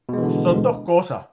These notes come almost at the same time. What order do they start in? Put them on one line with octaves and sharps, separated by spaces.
B2 G#3 E3 D3